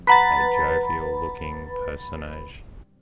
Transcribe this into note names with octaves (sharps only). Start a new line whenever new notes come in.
B4 F#5 A#5 B5 A6 B6